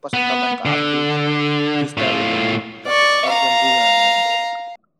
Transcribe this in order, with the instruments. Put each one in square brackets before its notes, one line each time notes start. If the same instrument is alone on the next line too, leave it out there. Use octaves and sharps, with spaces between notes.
[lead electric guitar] B3
D3
A2 F4
[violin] D5 C#6
F5 A#5